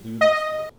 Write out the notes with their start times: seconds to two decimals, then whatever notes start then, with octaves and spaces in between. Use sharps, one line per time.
0.21 D#5